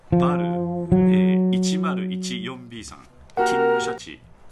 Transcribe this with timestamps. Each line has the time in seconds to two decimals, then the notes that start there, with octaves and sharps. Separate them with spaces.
0.12 F3
0.92 F#3
3.37 A#3 F#4 G4 A#4 F#5